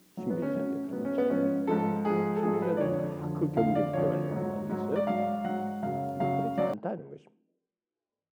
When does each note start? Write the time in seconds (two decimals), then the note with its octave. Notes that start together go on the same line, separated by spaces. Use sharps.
0.17 A2 F#3
0.30 B3
0.42 C#4
0.54 A2 F#3 C#4
0.92 A2 F#3 B3
1.05 C#4
1.18 B3
1.30 G#2 F3 C#4
1.67 G#2 F3 A4
2.05 G#2 F3 G#4
2.36 A4
2.43 G#2 F3 G#4
2.53 A4
2.62 B4
2.77 D5
2.80 F2 D3 F3 C#5
3.18 F2 D3 F3
3.56 F2 D3 F3 F5
3.75 D5
3.93 F2 D3 F3 C#5
4.31 G#2 F#3
4.70 G#2 F#3
4.96 D5
5.07 G#2 F#3 F5
5.45 G#2 F#3 F#5
5.83 F#2 C#3 F#3 F5
6.20 F#2 C#3 F#3 F5
6.57 F#3 D5